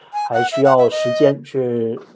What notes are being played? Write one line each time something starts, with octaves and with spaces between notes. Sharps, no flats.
G#5
F#5
E5
F#5
E5
D#5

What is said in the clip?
还需要时间去